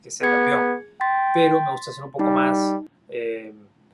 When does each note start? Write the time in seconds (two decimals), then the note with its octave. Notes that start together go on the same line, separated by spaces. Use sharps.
0.23 B3 G#4 G#6 C#7
1.01 G5 C6 A6 B6
2.19 G3 D#4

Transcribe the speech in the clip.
que es ser campeón. Pero me gusta ser un poco más eh,